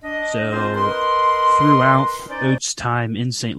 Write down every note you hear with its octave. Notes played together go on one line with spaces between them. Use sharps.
D4 D#5
C4 D4 F4 A#4 C5
A#4 B4 D#5 C6
C#4 D#4 C5 D5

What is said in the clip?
so throughout Oates' time in St.